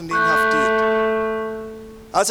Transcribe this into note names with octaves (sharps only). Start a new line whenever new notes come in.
A3 C#6 F#6 G6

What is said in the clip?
und inhaftiert. Als